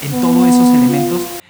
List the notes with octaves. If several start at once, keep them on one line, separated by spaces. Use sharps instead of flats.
B3
F4